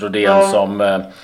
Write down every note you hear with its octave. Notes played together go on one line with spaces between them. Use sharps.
G3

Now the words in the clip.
Rodén som eh,